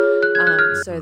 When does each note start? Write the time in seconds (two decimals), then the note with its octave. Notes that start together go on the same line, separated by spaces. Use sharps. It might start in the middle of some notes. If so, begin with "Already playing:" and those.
Already playing: F4 G#4 C#5 F6
0.23 F#6
0.35 G#6
0.47 F#6
0.59 F6